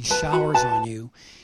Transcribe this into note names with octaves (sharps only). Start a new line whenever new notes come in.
B4 A5
F#4 B5
B4 A5